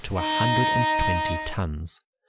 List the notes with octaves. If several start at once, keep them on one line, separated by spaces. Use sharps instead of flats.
D#4